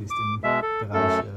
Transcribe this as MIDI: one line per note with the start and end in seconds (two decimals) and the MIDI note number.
0.10 0.35 86
0.44 0.60 47
0.44 0.60 56
0.44 0.60 76
0.62 0.82 69
0.94 1.20 42
0.94 1.20 57
0.94 1.20 69